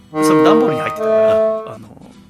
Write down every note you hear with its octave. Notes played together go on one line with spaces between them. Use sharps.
D#3
D#5
A3